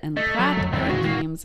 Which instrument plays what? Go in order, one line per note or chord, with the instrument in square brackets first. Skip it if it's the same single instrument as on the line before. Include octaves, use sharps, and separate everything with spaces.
[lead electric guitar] A3 [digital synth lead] D#5
[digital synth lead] F#3
[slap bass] F2 D3 G#3
[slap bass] E2 [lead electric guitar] D3 E3 [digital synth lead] C4
[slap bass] G2 A#2 D#3 [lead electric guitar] G#3 [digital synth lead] F#4
[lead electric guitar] A#3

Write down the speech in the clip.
and Prat are Right. the names